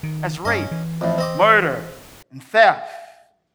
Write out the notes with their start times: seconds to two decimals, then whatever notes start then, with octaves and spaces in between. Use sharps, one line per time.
0.03 D#3
0.45 G2 C#4 D#5
0.71 E3
1.01 F2 A2
1.18 C4 D#5 D6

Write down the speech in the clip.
as rape, murder, and theft.